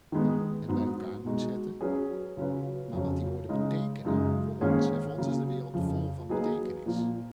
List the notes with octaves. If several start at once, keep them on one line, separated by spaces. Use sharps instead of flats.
D#3 G#3 B3
G#2 F#3 B3
B2 G#3 D#4 F#4
F#3 C#4 G#4 B4
C#3 F#3 C#4 F4 B4
F2 C#3 F#3 C#4
C#3 G#3 D#4
F#2 C#3 G#3 D#4
G#2 D#3 A#3 C#4 G#4
C#3 F#3 A#3
F2 C#3 F3
F#3 A#3 D#4 G#4 B4
A#2 F3 A#3